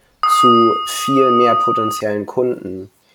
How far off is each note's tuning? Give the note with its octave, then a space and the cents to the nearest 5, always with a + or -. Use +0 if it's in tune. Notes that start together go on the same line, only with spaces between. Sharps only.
D#6 -5